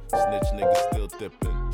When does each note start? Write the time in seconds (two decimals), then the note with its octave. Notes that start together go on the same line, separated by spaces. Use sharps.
0.13 D5 G5
0.62 C5 F5